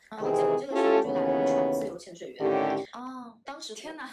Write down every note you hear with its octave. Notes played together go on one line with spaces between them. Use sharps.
C3 D#3 E3 C4 G#4
C#4 E4 F4 G4 A4
D#2 C#3 E3 B3 C#4 C#5
A2 D3 D#3 C#4 G4